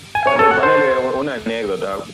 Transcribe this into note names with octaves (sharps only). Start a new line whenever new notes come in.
G#5
C#5
A4
F#5
C5